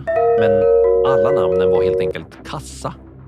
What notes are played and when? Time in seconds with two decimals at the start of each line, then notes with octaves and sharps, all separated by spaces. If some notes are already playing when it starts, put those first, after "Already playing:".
0.07 E5
0.16 A#4 F5
0.38 C#5
0.62 A#4
0.84 F#4
1.06 C#5
1.30 F#4
1.52 A#4
1.75 F#4